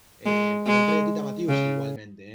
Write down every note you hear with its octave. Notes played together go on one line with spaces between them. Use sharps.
G#3
G#3
C#3